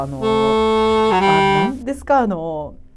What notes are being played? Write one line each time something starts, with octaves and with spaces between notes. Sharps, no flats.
A3
F#3
G3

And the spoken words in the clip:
あの、あ、なんですか、あの、